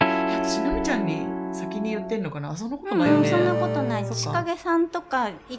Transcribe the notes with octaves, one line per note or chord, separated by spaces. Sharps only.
F#3 C#4 E4 F4 A4
A#2 G3 A3 D#4 D5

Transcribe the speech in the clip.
え、私、ナミちゃんに先に言ってんのかな？そんなことないよね。うん、そんなことない。仕掛けさんとかい、